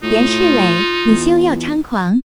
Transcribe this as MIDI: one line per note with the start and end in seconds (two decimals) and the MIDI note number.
0.03 0.83 45
0.03 1.37 63
0.03 1.75 65
1.08 1.72 40